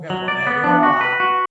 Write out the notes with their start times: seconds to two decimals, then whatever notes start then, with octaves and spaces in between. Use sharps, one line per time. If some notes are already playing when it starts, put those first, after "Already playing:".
0.10 F#3
0.28 D5
0.47 B3
0.64 D4
0.83 F#4
1.01 B4
1.20 F#4